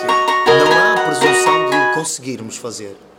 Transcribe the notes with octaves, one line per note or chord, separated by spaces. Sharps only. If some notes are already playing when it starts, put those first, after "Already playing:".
Already playing: F#4 D#5
A#5 C#6
A#5 C#6
F#4 A#4 D#5 G#5 B5
A#5
G#5 B5
F#5 A#5
F#4 A#4 D#5 F#5 A#5
A#5 C#6
G#5 B5